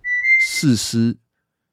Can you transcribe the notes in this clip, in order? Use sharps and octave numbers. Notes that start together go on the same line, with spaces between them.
B6
C7
C7